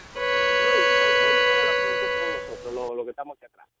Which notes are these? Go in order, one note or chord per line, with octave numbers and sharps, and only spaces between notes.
B4 C#5